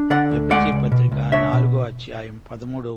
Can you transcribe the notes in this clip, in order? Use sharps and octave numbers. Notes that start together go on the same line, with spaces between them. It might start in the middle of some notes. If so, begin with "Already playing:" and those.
Already playing: D4
D3 D5 F#5
D2
G#3 D5 F#5
C#2
B2
C#2
D4 C#5 E5
B2